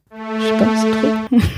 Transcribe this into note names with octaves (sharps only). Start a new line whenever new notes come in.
A3